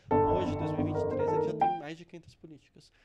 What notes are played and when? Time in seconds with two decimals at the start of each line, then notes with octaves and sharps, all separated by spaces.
0.11 G1 A4
0.28 F2
0.45 G1
0.62 D#3
0.78 G1
0.94 F2 A#4
1.11 G1 C5
1.19 A#4
1.28 D#3 A4
1.36 A#4
1.44 A3
1.61 G5